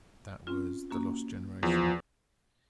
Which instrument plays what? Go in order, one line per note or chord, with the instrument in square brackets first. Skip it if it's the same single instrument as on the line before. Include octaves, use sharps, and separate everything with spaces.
[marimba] C4 C#4 F4
A#3 C#4 F#4
[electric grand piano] E2 [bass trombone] F3